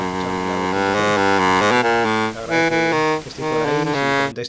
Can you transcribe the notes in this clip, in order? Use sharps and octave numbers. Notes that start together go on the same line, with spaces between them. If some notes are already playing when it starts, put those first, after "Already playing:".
Already playing: F#2
G2
G#2
G2
F#2
G#2
B2
A#2
A2
E3
E3
D#3
D#3
D3
D3
C#3